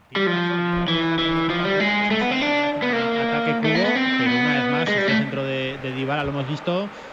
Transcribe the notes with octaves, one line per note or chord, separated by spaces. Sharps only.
G3
F3
E3
E3
F3
G3
G#3
A3
B3
C4
D4
B3
A#3
A3
A#3
B3
C4
B3
G#3
G3
A3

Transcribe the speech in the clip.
Tiene razón, ¿eh? la última falta que le pita a Cubo es que es falta que le hacen a ataque Cubo, pero una vez más, este centro de, de Dybala lo hemos visto.